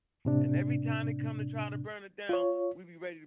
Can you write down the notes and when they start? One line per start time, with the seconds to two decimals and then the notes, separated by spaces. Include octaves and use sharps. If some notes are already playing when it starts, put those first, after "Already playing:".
0.25 A2 C3 D4
2.29 F4 C#5